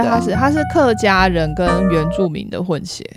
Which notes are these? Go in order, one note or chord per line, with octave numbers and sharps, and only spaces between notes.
F2 F4
F2 A#2 F3 F#5
F#5
A#1
A#1 F#3 C4 A#4 D5 D#5